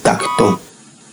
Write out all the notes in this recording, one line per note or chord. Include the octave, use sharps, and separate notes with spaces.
B5 C#6 D#6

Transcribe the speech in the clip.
tacto.